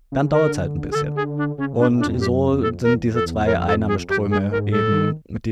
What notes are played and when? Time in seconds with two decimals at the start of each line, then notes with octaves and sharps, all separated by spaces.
0.12 C#3
0.32 D3 A#4
0.91 G#4
0.95 D3 A4
1.16 G#4
1.38 D4
1.58 C#3 C#4
1.73 A2
1.79 D4
1.89 A2
1.99 D4
2.05 F2
2.20 F#2 G4
2.52 F2
2.62 A4
2.83 E2 A#4
3.05 F2
3.15 A4
3.25 E2
3.46 F2 A#4
3.67 A4
3.88 G#4
4.09 F#2 G4
4.30 G2 G#4
4.51 G#2 A#4
4.71 A2 A4
4.92 D#3